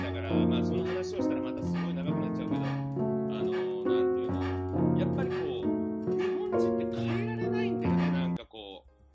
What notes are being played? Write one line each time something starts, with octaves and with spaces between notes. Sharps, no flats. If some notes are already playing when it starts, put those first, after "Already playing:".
Already playing: F#2
F3 A#3 D#4
F#3
C4 D#4
F2
D#3 A3 D#4
C#3
F#3 A3
F#3
C4 F#4
F#2
C#3 F3 A#3 D#4
F#3
A3 D#4
F#3
A#3 F4 A#4 C#5
A#2
F#3 A#3
F2